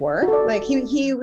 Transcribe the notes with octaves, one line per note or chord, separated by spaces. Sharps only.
F#4
A4
D5